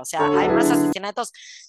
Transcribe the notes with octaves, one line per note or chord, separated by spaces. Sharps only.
D3 A4 C#5
F#4 A4
F#3 B3 D4
E4 G#4
D3